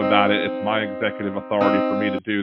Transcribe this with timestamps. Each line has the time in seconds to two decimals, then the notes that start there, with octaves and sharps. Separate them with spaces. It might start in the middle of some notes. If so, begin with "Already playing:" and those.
Already playing: C4 D#4
1.61 C4 D#4